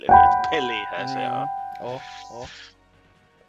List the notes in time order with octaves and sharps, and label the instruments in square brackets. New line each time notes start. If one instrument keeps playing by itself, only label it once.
[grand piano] F#5 G5 B5